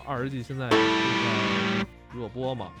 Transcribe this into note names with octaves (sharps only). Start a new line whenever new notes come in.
A2 G3 E4 A4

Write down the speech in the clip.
二十季现在正在热播嘛。